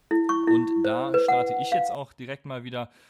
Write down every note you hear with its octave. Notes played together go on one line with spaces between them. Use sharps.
E4
C#6
E4
C5
B4
F#5
F5